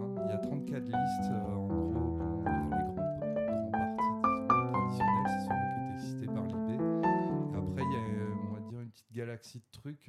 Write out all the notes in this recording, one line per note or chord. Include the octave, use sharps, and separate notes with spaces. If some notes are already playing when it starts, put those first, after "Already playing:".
Already playing: G3
F#3 E5
B3
B3
G2 F#5
G2
G2
E2
E2
E2
D2 G5
F#3 F#5
D3 E5
A3 D5
D5
A2 E5
A3 G5
A3 B5
C4 D6
B2 D6
G2 C6
G2 A5
B5
A5
C4 G5
A5
C3 G5
C3
C3
A3
A3
E3
F#3 A5
D3
F#2
A3 B5
G2
A3